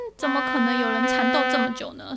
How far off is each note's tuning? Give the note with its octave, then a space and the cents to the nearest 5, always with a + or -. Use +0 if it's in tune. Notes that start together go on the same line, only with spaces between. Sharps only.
C4 -35
C4 -45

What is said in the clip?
怎么可能有人缠斗这么久呢？